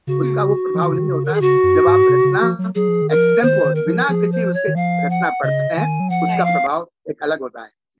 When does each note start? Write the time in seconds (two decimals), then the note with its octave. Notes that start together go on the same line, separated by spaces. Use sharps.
0.07 C#3 F#4
0.74 F3
0.82 D#3
0.91 C#3
0.99 D#3
1.08 C#3
1.25 A#4
1.30 D#3 G#4
1.41 C#3 F#4
1.63 F#2
1.86 G#2
2.09 C3
2.24 C#3
2.42 F3
2.59 F#3
2.75 F#3 G#4
2.88 F3
3.02 D#3
3.09 A#4
3.16 F3
3.42 D#3 C5
3.65 D#3
3.75 A#4
3.86 F3
4.09 F3 G#4
4.32 C5
4.54 C#5
4.67 D#3
4.76 F3 F5
5.10 F#5
5.43 C#3 D#5
5.76 D#3 G#5
6.00 F#3
6.10 F3 F#5
6.44 F5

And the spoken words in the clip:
उसका हम्म। वो प्रभाव नहीं होता। जब आप रचना एक्सटेम्पोर बिना किसी उसके रचना पढ़ते हैं उसका प्रभाव एक अलग होता है।